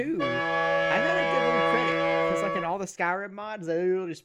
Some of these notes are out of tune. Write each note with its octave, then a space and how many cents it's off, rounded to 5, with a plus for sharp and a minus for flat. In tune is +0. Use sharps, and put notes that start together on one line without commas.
E3 +0 C#5 +30